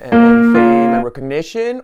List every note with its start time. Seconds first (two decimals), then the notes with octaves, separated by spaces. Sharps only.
0.12 A#3
0.55 F4